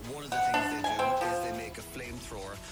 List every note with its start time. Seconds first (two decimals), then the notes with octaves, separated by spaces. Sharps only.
0.32 F#5
0.54 D4
0.84 G#5
0.99 C4
1.21 F3